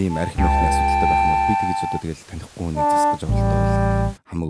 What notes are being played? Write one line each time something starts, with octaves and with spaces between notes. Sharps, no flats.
A5
C#2 G5 A5
D4
A1 G3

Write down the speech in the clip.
ийм арх мархны асуудалтай байх юм бол би тэгэж одоо тэгэл танихгүй хүнийг засах гэж оролдоод хамаг